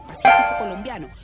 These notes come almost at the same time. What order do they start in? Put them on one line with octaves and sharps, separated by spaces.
G5 F5 A5